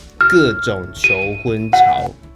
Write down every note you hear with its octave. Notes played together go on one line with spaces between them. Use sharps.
F6
D#7
F#5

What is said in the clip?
各种求婚潮，